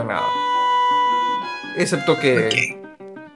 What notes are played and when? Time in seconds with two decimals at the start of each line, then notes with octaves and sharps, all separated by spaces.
0.14 B4
1.43 G#5
1.95 F5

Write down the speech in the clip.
en nada. Excepto que